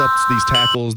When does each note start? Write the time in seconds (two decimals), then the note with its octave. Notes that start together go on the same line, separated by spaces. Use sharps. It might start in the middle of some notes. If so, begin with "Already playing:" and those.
Already playing: C6 E6 G6
0.55 F#7